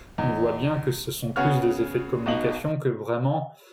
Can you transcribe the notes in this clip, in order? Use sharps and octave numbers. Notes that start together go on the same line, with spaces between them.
E2 D#4
C#3 B3 F#4 G#4 C#5 F6
B1 B2 D#4 F#7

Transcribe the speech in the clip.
on voit bien que ce sont plus des effets de communication que vraiment